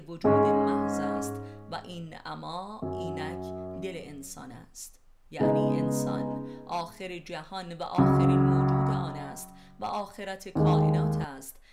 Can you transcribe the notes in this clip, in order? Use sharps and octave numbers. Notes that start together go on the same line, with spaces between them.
G#2 G#3 C#4
F#2 F#3 C#4
C#3 G#3 B3 D#4
C#2 C#3 F#3
D#2 D#3 G#3